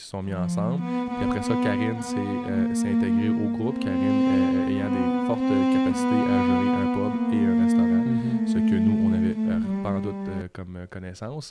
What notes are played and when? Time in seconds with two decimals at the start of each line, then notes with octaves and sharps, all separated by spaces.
0.25 F3
0.82 B3
1.11 B3
1.40 B3
1.97 B3
2.53 A#3
3.67 C4
4.81 B3
5.38 C4
5.95 B3
7.09 A#3
8.23 A3
9.37 A3
9.66 G3
9.95 G3